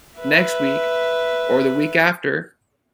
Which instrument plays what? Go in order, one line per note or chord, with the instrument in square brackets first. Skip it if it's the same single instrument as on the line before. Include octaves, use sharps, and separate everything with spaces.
[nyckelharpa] B4 E5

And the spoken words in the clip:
next week or the week after,